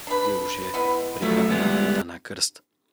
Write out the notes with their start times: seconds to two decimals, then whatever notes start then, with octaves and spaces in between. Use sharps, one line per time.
0.07 D4 B4
0.74 G#3 B3 E4
1.22 F3 F#3 A3 E5
1.50 G3 G#3 B3